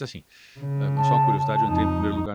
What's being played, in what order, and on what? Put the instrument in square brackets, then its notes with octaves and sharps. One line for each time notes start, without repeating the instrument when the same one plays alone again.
[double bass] C#3
[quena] A5
[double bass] F2 D#4